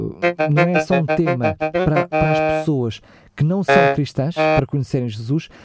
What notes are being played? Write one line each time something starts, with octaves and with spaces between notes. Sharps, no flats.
F3
D#3
F3
D#3
C#3
D#3
F3
D#3
D#3
F3
F#3
F3
D#3
C#3
D#3